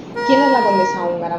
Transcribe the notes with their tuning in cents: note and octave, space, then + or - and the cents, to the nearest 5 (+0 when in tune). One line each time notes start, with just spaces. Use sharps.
A#4 +35